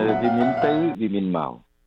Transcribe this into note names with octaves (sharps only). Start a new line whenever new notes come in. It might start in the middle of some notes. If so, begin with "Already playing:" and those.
Already playing: A#2 F#3 B3
E5 F#5
F5 G5
E5 F#5
F5
E5 F#5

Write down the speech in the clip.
វាមានទៅវាមានមក